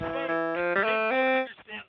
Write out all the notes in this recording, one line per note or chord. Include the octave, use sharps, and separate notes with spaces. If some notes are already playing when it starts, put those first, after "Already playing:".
E3
E3
F3
G3
A3
C4